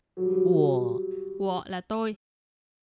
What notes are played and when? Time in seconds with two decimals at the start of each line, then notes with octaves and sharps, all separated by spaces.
0.17 F#3
0.24 G3
0.32 F#3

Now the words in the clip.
我 Wo là tôi,